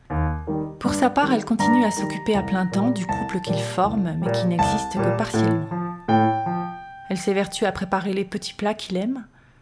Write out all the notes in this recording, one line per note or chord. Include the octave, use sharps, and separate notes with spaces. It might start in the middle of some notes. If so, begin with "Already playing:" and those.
D#2
D#3 G3
G2
D#3 G3
G2 A#5
D#3 G3
C2
A#2 G3
C2 A5
A#2 G3
C2
A#2 G3
C2 A5
A#2 G3
A2
F3
A2 G5
F3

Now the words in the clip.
Pour sa part, elle continue à s'occuper à plein temps du couple qu'il forme, mais qui n'existe que partiellement. Elle s'évertue à préparer les petits plats qu'il aime,